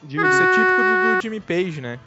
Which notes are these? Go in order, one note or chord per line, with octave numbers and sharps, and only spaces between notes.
G#4
F#4